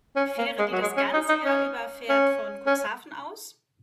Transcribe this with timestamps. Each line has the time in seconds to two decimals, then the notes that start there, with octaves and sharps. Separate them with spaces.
0.16 C#4
0.38 A#3
0.58 G#3
0.72 F#3
0.81 G#3
0.97 C#4
1.13 D#4
1.28 D#4
1.45 C#4
2.09 C#4
2.66 C#4